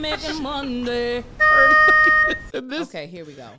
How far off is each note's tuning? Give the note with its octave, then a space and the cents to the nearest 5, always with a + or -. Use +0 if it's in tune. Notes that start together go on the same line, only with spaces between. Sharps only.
D#5 -15